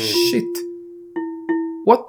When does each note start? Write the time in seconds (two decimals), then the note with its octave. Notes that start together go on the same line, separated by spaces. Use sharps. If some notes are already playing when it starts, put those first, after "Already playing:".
0.14 F4
1.16 E4
1.49 E4